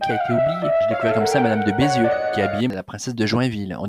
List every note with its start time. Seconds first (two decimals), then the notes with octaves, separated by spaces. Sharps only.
0.01 D#5 G5
0.11 F#5
0.21 F5
0.31 D#5 E5
0.62 D5
0.91 C#5 F5
1.01 E5
1.07 A4 F5
1.21 A#4 F#5
1.32 G5
1.41 F#5
1.81 C#5 F#5
2.04 D5
2.11 D#5
2.41 F5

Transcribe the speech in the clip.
qui a été oublié. Je découvert comme ça Madame de Bézieux, qui a habillé la princesse de Joinville en